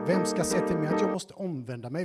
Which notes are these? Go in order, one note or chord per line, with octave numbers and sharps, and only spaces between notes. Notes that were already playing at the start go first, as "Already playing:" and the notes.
Already playing: G3 A#3 D#4 A4
G3 A#3 D#4 A4
G3 A#3 D#4 A4
G3 A#3 D#4 A4